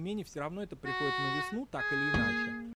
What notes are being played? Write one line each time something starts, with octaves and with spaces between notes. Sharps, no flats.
F#4
G#4
A#3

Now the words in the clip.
менее, все равно это приходит на весну, так или иначе,